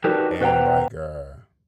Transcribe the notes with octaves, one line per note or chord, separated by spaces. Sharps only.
D4 D#4 F#4 G4 A#4 B4
B2 B4 C5 F#5 G5 A#5